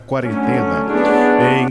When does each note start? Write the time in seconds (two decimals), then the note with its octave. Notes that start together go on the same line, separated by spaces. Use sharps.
0.24 D3 F#3 A3 C#4
0.89 B3 D4 E4 G#4 C#5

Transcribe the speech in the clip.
quarentena. Em